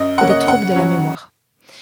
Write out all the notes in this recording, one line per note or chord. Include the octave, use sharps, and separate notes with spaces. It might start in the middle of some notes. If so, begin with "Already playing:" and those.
Already playing: F#2 D#5
C#3 A#3 C#4 F#5
D#5
C#3 F#5
F#3 C#4